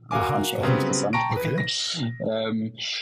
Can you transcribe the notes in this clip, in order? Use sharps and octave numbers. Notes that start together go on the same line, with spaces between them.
F#4 A#4 F5 G#5 D6
C#3 F#3 G3 B3 C4
G5 A5 A#5 C#6 A#6 D7
B4
A#6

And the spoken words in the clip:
Das Aha, ich auch interessant. Okay. ähm,